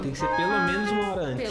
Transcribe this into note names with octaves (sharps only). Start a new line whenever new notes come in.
D#4 C5
G#5
C#4
G#4